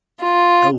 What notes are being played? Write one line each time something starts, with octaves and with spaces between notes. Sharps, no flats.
F4